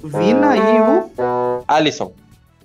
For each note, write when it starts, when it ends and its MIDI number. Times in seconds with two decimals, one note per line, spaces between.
0.14 0.50 44
0.55 0.98 57
1.19 1.55 47